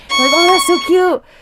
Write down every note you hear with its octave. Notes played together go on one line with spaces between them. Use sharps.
C#6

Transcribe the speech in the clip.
we're like, "Oh, that's so cute."